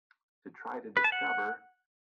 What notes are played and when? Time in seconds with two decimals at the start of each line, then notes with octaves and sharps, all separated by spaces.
0.97 B4
1.04 A5
1.12 F#5